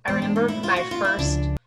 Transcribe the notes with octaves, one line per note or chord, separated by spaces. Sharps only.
G#2 E3 G#3 B3 C4
D4
D#4
E4
F4
F#4
F4
E4
C#2 C#3 F3 D4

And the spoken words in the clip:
I remember my first